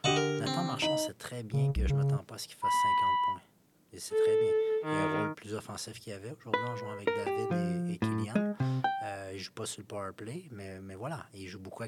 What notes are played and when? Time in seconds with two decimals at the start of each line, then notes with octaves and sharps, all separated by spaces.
0.04 D3 G4 D#5 F#5 A5
0.16 A#4
0.47 C4
0.82 D#4 B5
1.53 C#3
1.75 B1
1.90 C#3
2.63 B5
4.11 A4
4.84 D#3
6.54 B4
7.07 A#4
7.26 G4
7.51 F3
8.02 A2
8.35 G#3
8.60 C3
8.84 G5